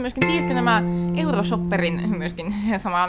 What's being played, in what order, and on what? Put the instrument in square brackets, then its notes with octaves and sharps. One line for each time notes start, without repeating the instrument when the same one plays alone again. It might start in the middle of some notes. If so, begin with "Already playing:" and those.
[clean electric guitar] F3 F4 A4 C5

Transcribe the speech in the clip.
myöskin, tiedätkö nämä Euroshopperin, myöskin samaa